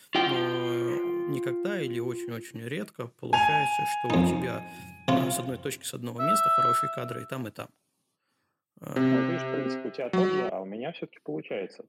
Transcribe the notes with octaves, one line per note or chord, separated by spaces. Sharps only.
F4 G5
G#5 F7
F2 D#4
C3 F4
E5
C3
F#3